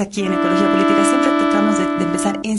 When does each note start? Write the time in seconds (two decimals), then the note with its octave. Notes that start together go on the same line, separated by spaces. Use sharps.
0.24 D4 E4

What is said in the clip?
aquí en Ecología Política siempre tratamos de, empezar en